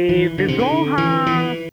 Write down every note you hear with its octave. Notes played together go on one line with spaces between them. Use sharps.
E3
D3
C3
D3
E3
E3